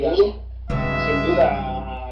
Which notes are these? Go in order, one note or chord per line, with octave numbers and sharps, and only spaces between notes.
G2 C#3 E3 F#3 G#3 C4 E5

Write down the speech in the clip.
duda, sin duda,